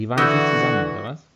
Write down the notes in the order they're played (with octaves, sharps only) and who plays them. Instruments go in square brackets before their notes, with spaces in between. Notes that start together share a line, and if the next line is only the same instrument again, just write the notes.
[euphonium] D3 [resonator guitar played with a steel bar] E3 [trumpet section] F#4 [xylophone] D#6 E6 G6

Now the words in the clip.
Die waren jetzt nicht zusammen, oder was?